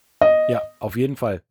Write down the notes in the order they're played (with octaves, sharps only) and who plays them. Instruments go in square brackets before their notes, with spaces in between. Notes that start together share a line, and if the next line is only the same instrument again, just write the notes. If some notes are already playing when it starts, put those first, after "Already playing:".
[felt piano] D#5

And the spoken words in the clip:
Ja, auf jeden Fall.